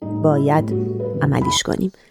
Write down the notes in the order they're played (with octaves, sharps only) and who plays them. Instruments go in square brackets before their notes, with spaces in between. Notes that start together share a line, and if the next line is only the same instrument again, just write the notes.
[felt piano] A2 G3 C4 D#4
E4
A2 G3 B3
F#4
B4
E2 C3 D#3
B5